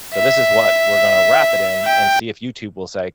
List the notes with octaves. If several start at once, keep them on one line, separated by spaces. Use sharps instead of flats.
E5
G5